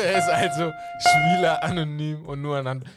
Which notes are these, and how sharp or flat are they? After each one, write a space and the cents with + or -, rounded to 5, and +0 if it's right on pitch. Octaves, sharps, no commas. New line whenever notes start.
F5 -10
F5 +25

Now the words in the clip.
es also, Spieler anonym und nur anhand...